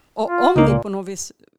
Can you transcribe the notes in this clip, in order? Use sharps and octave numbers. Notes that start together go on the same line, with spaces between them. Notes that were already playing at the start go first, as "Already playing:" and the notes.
F4
C#2 A#3 D#4
A#2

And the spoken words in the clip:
Och om vi på något vis